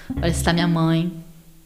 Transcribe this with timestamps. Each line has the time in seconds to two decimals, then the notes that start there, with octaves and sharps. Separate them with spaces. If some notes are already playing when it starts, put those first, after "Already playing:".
0.10 C4
0.17 C#2 C3 C#4
0.59 D4